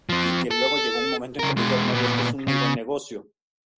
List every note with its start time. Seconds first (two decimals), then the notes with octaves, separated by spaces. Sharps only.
0.09 F3 C4
0.51 A4
1.39 C#3 A#4
1.57 B2 G#3
1.93 A#2 B3
2.48 C#3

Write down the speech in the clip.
y que luego llegó un momento en que le dijeron, oye, esto es un muy buen negocio.